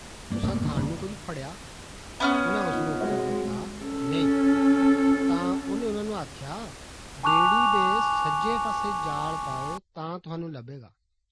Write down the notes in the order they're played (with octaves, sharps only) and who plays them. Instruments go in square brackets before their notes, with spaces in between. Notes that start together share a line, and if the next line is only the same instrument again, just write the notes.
[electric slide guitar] G2 A#3 D5
[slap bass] B2 A3 C4
D2 C#3
[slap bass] F#2 D3 E3 [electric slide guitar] D5
[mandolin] B3 C#4 F6
[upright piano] A#2 F3 D#4
[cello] G#3 [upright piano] C4 F#4 C#5
[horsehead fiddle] C#4 A4
[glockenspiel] G#5 A5 C#6 D6 F#6 F7